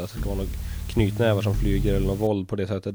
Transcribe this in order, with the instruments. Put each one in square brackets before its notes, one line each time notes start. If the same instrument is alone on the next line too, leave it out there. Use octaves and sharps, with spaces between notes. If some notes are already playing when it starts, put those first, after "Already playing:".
[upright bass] D1 A1
G#2
F1